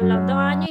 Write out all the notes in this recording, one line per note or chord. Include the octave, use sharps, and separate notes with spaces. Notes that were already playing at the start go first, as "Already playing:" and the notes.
Already playing: F#2
F#3